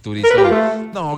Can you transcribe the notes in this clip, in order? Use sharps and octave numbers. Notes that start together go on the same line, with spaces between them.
A#4
B4
G4
F4
A3